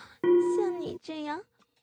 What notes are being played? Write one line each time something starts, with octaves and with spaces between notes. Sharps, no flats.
F4